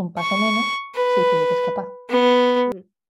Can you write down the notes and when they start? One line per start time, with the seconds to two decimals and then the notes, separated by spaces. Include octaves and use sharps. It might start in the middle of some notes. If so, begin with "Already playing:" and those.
0.18 C#6
0.96 B4
2.10 B3